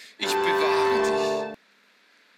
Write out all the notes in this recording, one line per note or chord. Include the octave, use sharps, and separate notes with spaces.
D2 G2 G4 A5
A#2 D3 A3